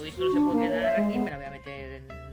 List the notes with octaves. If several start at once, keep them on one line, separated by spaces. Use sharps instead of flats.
F#4
D4
A#3
C#5
E5
G#3
B3